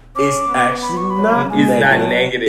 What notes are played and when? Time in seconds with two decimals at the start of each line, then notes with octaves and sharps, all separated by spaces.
0.16 C#4 D6
0.50 B3
0.82 B5
0.97 C#6
1.10 B5
1.16 F#3
1.50 G#3 G#5
1.83 F#3 A5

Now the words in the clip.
It's actually not It's not negative. negative.